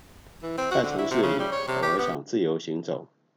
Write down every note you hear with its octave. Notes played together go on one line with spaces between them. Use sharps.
E3
C4
F#4
D3
E4
C3
C#3
G3
C#5
C3
G4
B3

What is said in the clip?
在城市里，偶尔想自由行走。